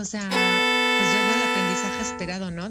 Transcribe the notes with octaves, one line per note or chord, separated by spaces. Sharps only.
B3 A4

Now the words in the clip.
O sea, pues yo veo el aprendizaje esperado, ¿no?